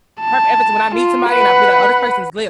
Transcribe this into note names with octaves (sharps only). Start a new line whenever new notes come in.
A5
F4
B4 F#5